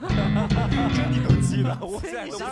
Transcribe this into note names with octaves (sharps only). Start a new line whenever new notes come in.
D#1 C#2 G#2
D1 B1 D#3 G3
D#1 D2 F3 C#4
C2 B2 D3 B3
B2 F3 A3 B3